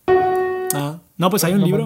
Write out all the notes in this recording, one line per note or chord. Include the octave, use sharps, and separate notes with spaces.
F#4